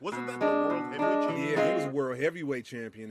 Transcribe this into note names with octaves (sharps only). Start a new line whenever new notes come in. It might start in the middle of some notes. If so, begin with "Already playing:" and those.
B2
G#3 D4
B2
G#3 D4
E3
G#3 C4 F4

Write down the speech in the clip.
Wasn't that the World Heavyweight Championship? Yeah, he was a world heavyweight champion.